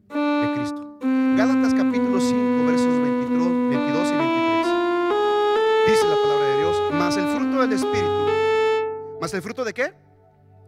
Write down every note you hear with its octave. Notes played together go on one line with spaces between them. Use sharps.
D4
C4
B3
B3
D4
E4
F4
G#4
A4
G#4
D4
C4
G#4
A4